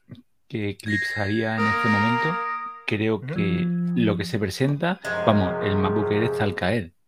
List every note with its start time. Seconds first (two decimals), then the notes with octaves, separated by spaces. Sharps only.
0.86 G#6 A#6 C7
1.58 A#3 A#4 D#6 D7
1.86 D7
3.36 F3
5.05 F#2 C3 F3 G#3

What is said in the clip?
que eclipsaría en este momento. Creo que lo que se presenta, vamos, el MacBook Air está al caer.